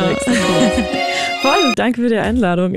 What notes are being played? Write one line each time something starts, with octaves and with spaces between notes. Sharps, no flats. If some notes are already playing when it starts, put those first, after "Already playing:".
Already playing: C#5
C4 D#4 F#4 D#5
C#4 F#4 F5
C#4 F4 D#6